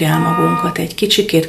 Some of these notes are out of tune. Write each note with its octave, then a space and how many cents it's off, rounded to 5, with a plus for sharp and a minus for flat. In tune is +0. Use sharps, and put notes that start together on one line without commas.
A#3 +35 A#5 +0 D#6 -35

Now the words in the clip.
el magunkat egy kicsikét,